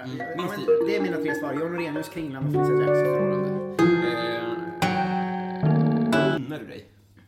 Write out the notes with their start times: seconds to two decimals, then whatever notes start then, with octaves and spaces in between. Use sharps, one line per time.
0.20 F5
0.39 C6
0.68 A#4
0.81 E4
1.00 D4
1.28 D#4
1.57 E6
1.78 A#5
1.96 C#5
2.41 D3
2.54 F#4
2.87 D5
3.05 C5
3.19 G3
3.79 E3 F3 G#4 G6
4.82 F#3 G5
5.63 D#3 A3 A#3 D#4
6.12 D3 C#4 E4 G4 F#6